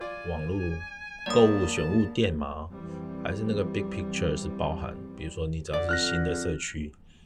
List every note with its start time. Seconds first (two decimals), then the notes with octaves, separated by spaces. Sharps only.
0.01 F4 D5 G#5
1.26 G2 F#3 A#3 D5 A5 D#6
2.70 F2 E3 G3 C4
5.73 D3 D5
5.89 F2 F6 F#6 A#6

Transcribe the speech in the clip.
网络购物选物店吗？还是那个 big picture 是包含，比如说你只要是新的社区？